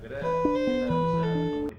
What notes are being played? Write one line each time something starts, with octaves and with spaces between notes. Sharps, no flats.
E3 B4
D4
C5
B3
E3 B4
E3
A4
D4